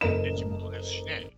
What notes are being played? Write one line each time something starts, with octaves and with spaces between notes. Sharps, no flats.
F#1 A4 A#4 D#5 E7